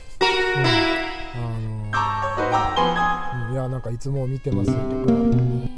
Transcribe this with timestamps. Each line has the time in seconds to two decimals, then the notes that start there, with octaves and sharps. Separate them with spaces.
0.21 F#4 A#4
0.64 A#3 E4
1.93 A5 A#5 C#6 D6 E6 G6
2.22 C#5
2.37 D#4 F#4 B4 C5
2.52 G5 A#5 D6 E6 A#6
2.76 F3 B3 G#5 B5 C6 G7
2.96 G#5 D#6 G#6
4.52 G2
4.68 C3
5.08 A#3
5.32 B2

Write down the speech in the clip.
うん。あのなんだろう、うん、いやなんかいつも見てますとかえー。